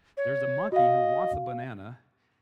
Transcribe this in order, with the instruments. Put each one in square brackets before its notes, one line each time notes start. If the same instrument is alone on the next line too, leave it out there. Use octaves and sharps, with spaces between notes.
[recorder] C#5
[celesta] F#4 F5 [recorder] D#5